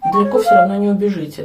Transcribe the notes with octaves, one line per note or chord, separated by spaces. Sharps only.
G5
C#6
C#5
A4
F5